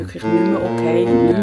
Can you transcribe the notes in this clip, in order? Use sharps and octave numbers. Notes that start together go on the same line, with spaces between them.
A2
A#2
A#2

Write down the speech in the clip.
wirklich nicht mehr okay und nicht mehr ja.